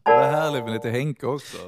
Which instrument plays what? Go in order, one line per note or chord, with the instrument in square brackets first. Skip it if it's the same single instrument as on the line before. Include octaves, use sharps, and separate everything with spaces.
[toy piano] A#4 D5 F#5 A5 B5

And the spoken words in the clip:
Vad härligt med lite Henke också.